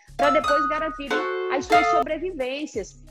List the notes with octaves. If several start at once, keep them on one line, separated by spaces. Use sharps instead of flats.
F5 E6
D#6 F#6
F#4 A4 C5
A4 F5 D#6